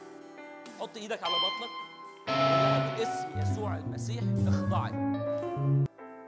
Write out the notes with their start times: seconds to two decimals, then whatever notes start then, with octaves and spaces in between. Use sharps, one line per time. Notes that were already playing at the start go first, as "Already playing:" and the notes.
1.26 C6
2.28 C#3 C4 E5
3.01 F#5
3.35 G2
3.50 C4
3.86 A#2
4.22 G3
4.38 G2
4.53 C#5
4.67 A2
4.93 C#4
5.14 D5
5.43 F4
5.57 C#3